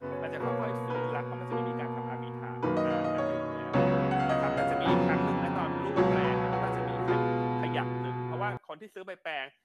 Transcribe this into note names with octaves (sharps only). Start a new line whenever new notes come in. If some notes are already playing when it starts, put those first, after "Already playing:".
Already playing: F#2 C#3 B3 B4
C#5
B2 A#3 B4
C#5
B4
B4
A#4
B2 A#3
F#2 D#3 A#3 B4
D#5
F5
D#5
C#5
C#2 C#3 F#3 B3 C#5
F#5
F5
D#5
F5
F2 C#3 F#3 B3
C#2 B2 F#3 C#5
B4
F#4
F#4
B2 G#3 B3 F4